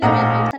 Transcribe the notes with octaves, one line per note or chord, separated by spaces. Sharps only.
A#1 A#2 A3 D#4 F#5 A#5